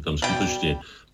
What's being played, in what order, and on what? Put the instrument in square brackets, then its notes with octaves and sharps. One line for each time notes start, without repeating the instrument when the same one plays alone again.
[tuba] B2 [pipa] G3 G5